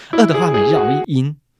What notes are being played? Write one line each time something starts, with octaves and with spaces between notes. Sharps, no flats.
E4
G#4
G#4
F#4